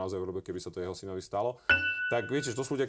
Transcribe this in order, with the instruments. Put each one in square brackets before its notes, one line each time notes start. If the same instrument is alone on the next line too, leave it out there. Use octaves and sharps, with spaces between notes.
[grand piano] F#6 E7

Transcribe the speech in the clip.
naozaj urobil, keby sa to jeho synovi stalo. Tak viete, že to sú ľudia,